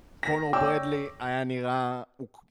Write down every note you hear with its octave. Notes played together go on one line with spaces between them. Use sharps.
A#6
C#5 D5 G5 D6 E6